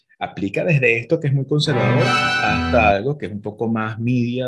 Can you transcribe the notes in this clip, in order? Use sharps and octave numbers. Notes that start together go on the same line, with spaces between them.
B2 D3 G3
F#5 G5 E6 F#6
E2 B3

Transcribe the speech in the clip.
aplica desde esto que es muy conservador hasta algo que es un poco más media,